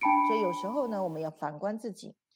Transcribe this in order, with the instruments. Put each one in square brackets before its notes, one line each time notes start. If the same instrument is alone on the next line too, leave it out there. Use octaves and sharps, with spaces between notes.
[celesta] D4 G5 A5 B5 C#7 D7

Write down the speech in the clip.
所以有时候呢，我们要反观自己，